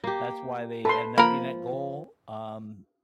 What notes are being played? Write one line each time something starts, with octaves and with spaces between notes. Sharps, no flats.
A#3 G4
A4 B4 C6
F3 A#3 A#4 B5